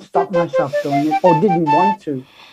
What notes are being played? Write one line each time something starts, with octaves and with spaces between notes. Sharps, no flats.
G4
C5
C5
D5
F5
G5
A#5
A5
G5
A5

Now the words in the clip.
stop myself doing it or didn't want to.